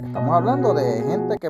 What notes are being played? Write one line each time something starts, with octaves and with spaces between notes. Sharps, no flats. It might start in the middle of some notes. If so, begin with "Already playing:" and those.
Already playing: B2
B2 D#5
C#4 B4
F#4
G#3 G#4
B3 F#4
G#4
F3
F#4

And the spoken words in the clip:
Estamos hablando de gente que